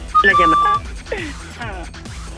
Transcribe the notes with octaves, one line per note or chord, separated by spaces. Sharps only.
D#6
A6
D6